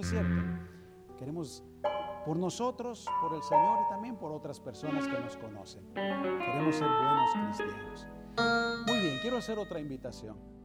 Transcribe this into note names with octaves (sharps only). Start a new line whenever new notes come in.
F2
D5 G#5 C6
B5
D5 G#5 A#5
C#4
G3
C#4
F#3
F4
D#3
A4
A4
A#5
G#3
G#4
A#3
D#5